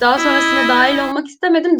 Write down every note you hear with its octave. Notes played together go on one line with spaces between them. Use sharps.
E4 D#5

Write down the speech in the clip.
daha sonrasında dahil olmak istemedim.